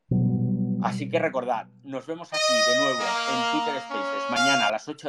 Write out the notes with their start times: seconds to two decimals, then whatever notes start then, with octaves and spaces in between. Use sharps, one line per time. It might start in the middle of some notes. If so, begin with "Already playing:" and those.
0.11 B2 F#3 G3
2.33 D#5
2.99 A#3
3.90 C#4
4.35 F5